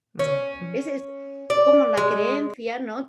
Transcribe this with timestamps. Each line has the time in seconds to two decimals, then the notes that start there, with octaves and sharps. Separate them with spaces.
0.19 C#4
1.50 D5
1.97 G#3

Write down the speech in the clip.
Mm, es como la creencia, ¿no?